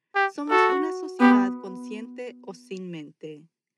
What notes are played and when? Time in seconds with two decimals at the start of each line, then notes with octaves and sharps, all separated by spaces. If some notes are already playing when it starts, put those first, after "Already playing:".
0.15 G4
0.50 F#4 A4
1.20 B3 G4